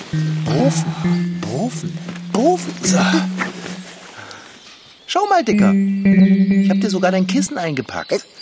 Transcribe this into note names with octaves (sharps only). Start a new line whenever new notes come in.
D#3
D#3
E3
F3
F#3
G#3
G3
G3
F#3
G3
G3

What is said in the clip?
Bofen, Bofen, Bofen. So. Schau mal, Dicker. Ich habe dir sogar dein Kissen eingepackt.